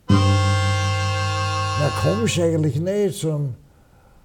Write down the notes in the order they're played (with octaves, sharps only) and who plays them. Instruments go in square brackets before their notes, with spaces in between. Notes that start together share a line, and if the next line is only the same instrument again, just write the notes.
[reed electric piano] G2 [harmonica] D#3 C5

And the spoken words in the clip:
Na, komisch eigentlich nicht, sondern